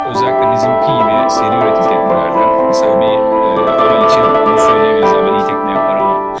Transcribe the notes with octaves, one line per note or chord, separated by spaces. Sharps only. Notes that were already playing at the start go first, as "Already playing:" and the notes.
Already playing: D4 E5 G5
G3
E5
G3
A3 E5
G5
E4
E5
C4
D5
A3 D5
G5
A3 E5
E4 D5
A3 C5
E4
C4
A3
A3
E4
A3 D5
E5
A3 D5
E5
D4 D5
E5
D5
D4
E5
D5
A3 E5
D5
A3
G3 G5
G3
D4
D4 E5
G3